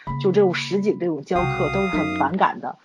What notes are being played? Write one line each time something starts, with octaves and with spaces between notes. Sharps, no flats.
C#3 A#3 B5
C2 C#3 F#4 F5 G5 D#6
F#2 D4 D#4 B6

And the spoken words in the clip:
就这种实景这种教课都是很反感的。